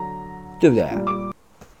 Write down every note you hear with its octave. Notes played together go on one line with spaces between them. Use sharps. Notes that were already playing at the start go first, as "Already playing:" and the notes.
Already playing: D3 F#3 A#5
A#2 G3
D6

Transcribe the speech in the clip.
对不对？